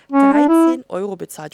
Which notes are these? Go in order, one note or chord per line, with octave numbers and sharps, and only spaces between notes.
C#4
D4
E4